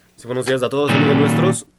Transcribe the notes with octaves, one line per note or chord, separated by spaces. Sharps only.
A#2 D#3 F#3 G3 A#3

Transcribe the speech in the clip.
Sí, buenos días a todos amigos nuestros.